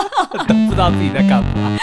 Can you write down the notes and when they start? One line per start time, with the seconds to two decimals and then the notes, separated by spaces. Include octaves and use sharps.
0.49 A3
0.70 G#1
0.88 G2
1.19 G3
1.42 F#1
1.55 G#2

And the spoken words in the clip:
都不知道自己在干嘛。